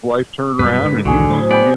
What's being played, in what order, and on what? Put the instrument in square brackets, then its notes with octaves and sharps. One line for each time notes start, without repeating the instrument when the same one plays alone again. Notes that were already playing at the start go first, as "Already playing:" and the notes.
[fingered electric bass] G2 B2 F#3 [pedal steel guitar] B4
[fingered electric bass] G#2 D3
[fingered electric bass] B1 E2 G#2 [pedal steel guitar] D3 [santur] F#4 G#4
[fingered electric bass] A2 F#3 [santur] C5 B5
[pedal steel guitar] B3 D5 [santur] G#4 G5 B5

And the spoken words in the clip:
life turned around, and he's you